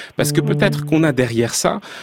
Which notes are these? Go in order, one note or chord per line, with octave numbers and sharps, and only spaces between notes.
D3